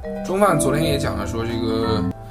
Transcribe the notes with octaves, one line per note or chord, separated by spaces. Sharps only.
G3 A#4 D#5
B3 D4 E4 D5 E5
D2 G#2 C5 E5
C4
G#2 F#3 C4 A4 A#5 E6